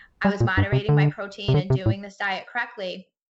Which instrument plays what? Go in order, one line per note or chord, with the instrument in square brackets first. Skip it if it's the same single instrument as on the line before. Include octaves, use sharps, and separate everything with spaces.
[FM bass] G3
A#2
G2
C3
D3
C3
D3
C3
A2